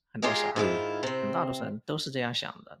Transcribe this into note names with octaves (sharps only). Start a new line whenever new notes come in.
G#3 F4 G4 G#4 A#4 D#5
G#2 D#3 E4 F4
C3 C4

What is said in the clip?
很多时候，很大多数人都是这样想的。